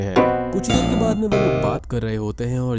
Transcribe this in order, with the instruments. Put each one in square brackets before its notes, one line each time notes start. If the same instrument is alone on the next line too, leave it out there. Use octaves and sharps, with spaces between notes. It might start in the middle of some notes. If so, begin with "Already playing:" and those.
[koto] B2 [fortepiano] B3 C4 F#4
[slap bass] A#1 A2 [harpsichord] F5
[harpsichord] D#2 [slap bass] C3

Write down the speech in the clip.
हैं। कुछ ही देर के बाद में वो लोग बात कर रहे होते हैं और